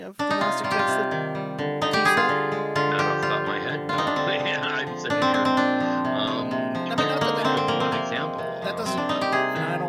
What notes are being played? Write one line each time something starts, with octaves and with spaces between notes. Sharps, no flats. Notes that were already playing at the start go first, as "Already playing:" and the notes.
D4
D#4
C3 F4
G3 F4
G4
F4
C3
D#3
G3
D3
D3 D#4
G4
G3 G#4
F4
D3
G#3
D3 F4
F3 G4
G3 F4
D3
D3
G3 F4
D#4
D4
D3 C4
G#3
D3
F3
A#2 D4
C4
G#3 C4
C4
A#2 D4
F3
C3
G#3
C3
F3
D3 D#4
G#3 A#3
D3 C4
C4
F3 A#3
C4
C3 A#3
G#3
C3
F3
C3 C4
D4
G3 D#4
G4
C3 G#4
D#3